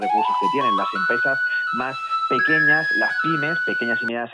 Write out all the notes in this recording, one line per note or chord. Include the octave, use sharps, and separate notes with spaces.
F#5
G#5
A5
B5
B5
C#6
E6
F#6
E6
G#6
A6
G#6
F#6
E6
F#6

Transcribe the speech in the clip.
recursos que tienen. Las empresas más pequeñas, las pymes, pequeñas y medianas